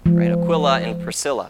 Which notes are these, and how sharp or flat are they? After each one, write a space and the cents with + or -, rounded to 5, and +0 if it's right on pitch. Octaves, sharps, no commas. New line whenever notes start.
F3 -35 G#3 +0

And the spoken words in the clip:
right? Aquila and Priscilla.